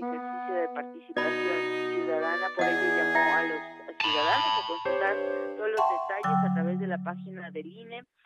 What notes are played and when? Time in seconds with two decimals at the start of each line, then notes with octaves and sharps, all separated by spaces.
0.01 B3
1.17 B2 D#4 D5 B5
2.20 D5
2.59 E2 G#4 D#5 F#5
3.15 E4 E5 G5
4.01 A5 B5
4.85 C4 G4 C5 C#5
5.05 G2
5.77 E5 F#5 G5 A5 C6 C#6
6.23 D3 F#3 G5 D6 E6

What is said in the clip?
ejercicio de participación ciudadana, por ello llamó a los ciudadanos a consultar todos los detalles a través de la página del INE